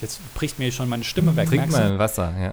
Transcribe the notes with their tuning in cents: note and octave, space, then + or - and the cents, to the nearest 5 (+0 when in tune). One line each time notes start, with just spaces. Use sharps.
E3 -25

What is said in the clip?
Jetzt bricht mir schon meine Stimme weg. Trink mal Wasser, ja.